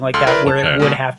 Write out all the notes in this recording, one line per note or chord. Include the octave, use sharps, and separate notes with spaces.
C#2 A4 C6 F6
E4 A#4 B4 D5 B5 C6
A5
F6
B2 G#3